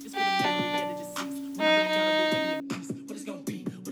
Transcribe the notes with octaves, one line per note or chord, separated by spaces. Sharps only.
G4
D4
D#4
D#4